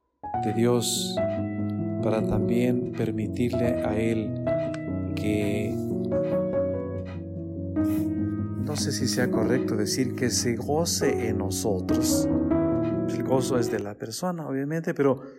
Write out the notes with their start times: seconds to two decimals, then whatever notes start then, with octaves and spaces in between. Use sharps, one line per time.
0.24 G#5
0.34 A#2 F#5
0.55 F#3
0.75 A#2
0.96 F#3
1.16 G#2 E5
1.37 G#2
1.58 G#2
1.79 E3
1.99 A#2
2.20 F#3
2.40 F#3
2.60 A#2
2.82 E3
3.02 E3
3.22 F#2
3.43 E3
3.53 E5
3.64 E2 D#5
3.85 E2
4.05 E2
4.26 B2
4.46 D#3 E5
4.67 D#3
4.88 F#2
5.08 D#3
5.29 A#2
5.50 A#2
5.70 A#2
5.90 F#3
6.12 D#3 C#5
6.32 F#3 C#5
6.53 F#2 C#5
6.73 D#3 B4
6.94 F#2
7.14 E3
7.36 E3
7.56 F#2
7.76 G#2 D#4
7.97 E3
8.18 G#2
8.38 G#2
8.59 G#2
8.80 G#2
9.00 G#2
9.21 F#3
9.33 E4
9.41 F#3 D#4
9.61 G#2
9.83 D#3
10.03 G#2
10.24 F#2
10.44 F#2
10.65 F#2
10.85 F#3
11.01 G#4
11.06 F#2 F#4
11.27 F#2
11.47 F#2
11.68 F#2
11.89 E2 D#4
12.09 D#3 C#4
12.30 E2 D#4
12.51 D#3 E4
12.71 A#2
12.91 F#3
13.13 A#2
13.33 F#3
13.53 E3 F#4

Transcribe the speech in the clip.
de Dios para también permitirle a Él que, no sé si sea correcto decir que se goce en nosotros. El gozo es de la persona, obviamente, pero